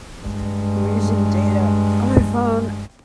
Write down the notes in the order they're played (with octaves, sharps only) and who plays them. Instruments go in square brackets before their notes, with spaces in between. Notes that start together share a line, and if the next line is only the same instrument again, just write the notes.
[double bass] G2 G#3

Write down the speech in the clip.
I'm using data on my phone,